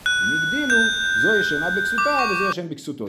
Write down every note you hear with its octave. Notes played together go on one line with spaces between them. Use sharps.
F#6
G6
D6
C#6